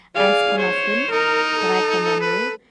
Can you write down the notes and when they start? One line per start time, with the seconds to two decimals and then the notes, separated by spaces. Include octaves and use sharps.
0.15 G#4 D5 F5
0.58 C5 C#5
1.11 D#4 A#4
1.60 A4
2.20 B4